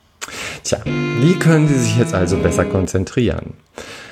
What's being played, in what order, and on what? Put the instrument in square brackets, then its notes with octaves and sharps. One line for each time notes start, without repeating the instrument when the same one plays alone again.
[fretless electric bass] D3 B3 [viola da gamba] F4
[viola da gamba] E3
[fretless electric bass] G2 [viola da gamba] C3 G#3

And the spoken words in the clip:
Tja, wie können Sie sich jetzt also besser konzentrieren?